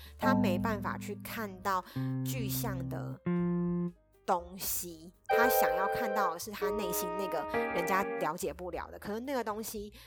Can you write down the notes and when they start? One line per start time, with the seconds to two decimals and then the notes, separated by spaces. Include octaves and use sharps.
0.22 A2 G3 B3 D#5 A5
1.96 C3
3.26 F3
5.29 A4 B4 C5 D#5 G5 G6
6.62 D#4 G#4
7.54 A#3 C#4 G4